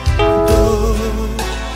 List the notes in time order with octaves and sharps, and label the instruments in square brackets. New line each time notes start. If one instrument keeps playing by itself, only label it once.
[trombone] E4 [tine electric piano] G#4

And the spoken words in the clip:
דור,